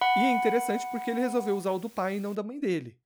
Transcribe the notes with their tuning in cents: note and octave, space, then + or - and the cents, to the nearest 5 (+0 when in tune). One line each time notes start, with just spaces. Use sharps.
F#5 +0 B5 +0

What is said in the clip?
E é interessante porque ele resolveu usar o do pai e não da mãe dele.